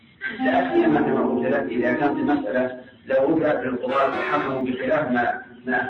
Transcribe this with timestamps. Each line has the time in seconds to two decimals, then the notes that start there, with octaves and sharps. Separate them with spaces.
0.39 C4
0.75 A#3 D4 F4 A4
1.78 D#4
3.88 C#3 E3
4.11 G3 D#4 F4 F#4